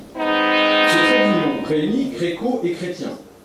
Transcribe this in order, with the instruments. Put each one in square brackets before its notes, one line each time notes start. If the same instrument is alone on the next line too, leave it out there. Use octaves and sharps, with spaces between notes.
[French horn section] G#3 B3 C4 D#4